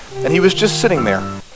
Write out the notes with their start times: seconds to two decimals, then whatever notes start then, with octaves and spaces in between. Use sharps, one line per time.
0.12 C3 G4
0.48 D#3 F4
0.94 G2 D4 E6